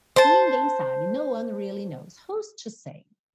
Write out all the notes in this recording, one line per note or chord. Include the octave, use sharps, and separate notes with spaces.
C5 A5